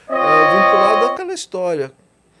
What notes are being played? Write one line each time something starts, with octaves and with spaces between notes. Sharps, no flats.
C4 F4 C#5 D#5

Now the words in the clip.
eh, vinculada àquela história.